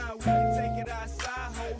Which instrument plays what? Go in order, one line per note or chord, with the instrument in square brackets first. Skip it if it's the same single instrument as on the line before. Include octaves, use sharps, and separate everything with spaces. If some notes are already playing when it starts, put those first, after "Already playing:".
[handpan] B2 A3 F5